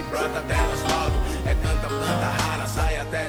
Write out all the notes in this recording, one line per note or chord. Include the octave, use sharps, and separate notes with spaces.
F#4 G#4 A#4
D#4 G4 E5 A5 B5
F#3 C4 D4 G5
C#4 G#4
F#2 F3 A#3 D5 F5